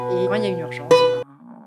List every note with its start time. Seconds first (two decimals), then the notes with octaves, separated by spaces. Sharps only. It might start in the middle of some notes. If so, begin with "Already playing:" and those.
Already playing: B2 B4
0.91 B4